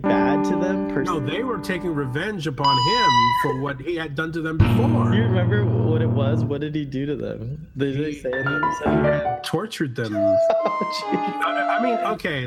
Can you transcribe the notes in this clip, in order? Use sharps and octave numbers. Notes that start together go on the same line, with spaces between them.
G3 D4
B5
G2 A#2 A#3
A6
F6
B5
D2
D5
F#5
E5
D#4 C6
D4 G#4
D4 E5 F5
F4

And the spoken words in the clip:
bad to them. Per No, they were taking revenge upon him for what he had done to them before. Do you remember what it was? What did he do to them? Did they He, say he, anything? he had tortured them. oh. I, I mean, okay,